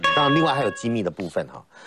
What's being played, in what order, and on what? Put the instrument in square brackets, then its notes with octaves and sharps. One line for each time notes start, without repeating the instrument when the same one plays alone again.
[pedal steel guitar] C#5